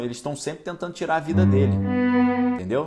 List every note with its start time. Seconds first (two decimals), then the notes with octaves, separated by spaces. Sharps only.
1.31 G2
1.83 B3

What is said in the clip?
Eles estão sempre tentando tirar a vida dele. Entendeu?